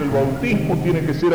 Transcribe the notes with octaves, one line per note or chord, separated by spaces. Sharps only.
A#2
C3
C#3
C3 D#3